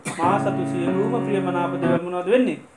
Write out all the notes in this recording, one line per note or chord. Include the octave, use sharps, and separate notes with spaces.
A2 C#3
C#3 F#3
B2 E3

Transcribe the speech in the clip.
මා සතු සියලූම ප්‍රියමනාප දෙවල් මොනවද වෙන්නේ?